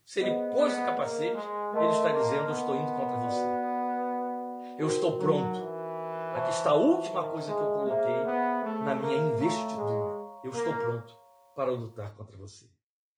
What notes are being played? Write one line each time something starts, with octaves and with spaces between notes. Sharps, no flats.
B3 G#4 C5 D#5 F#5
B3
A#3
G#3
A3 A#4 D#5 F#5 A5 C6
A#3
B3
F#4 B4 D5
C4 D#4 F#4 A#4
F#3
E3
C5 E5 A5 C#6
D#3
G#3
A#3 G#4 C5 E5
B3
A3
A#3
A3 C#5 F5 A#5 C#6
G#3
A#3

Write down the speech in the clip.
Se ele pôs o capacete, ele está dizendo: Eu estou indo contra você. Eu estou pronto. Aqui está a última coisa que eu coloquei na minha investidura. Eu estou pronto para lutar contra você.